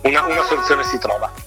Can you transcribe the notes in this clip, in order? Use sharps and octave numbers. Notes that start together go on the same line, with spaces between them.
F#4
F5
F#4
B4
F#4